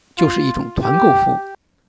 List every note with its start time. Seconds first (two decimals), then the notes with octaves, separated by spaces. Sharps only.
0.18 F4
0.83 G4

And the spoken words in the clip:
就是一种团购服务。